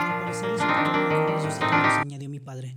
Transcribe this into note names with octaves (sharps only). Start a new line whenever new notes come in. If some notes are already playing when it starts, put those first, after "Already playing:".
Already playing: F3 D4 F4
A#2
A#2
A#3
A#3 D4 F4
C4 D#4
D#3 D4
C4
A#3 D4
D#3
G3
A2
A2 C4 D#4
D4 F4
C4
D#4 G4